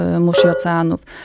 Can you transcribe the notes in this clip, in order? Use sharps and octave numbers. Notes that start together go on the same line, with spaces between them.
C#5
G#4 C5